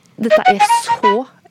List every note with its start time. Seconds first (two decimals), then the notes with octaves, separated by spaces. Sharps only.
0.31 D#5
0.45 F#5
0.60 G#5
0.69 A#5
0.89 A#5
1.03 B5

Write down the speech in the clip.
dette er så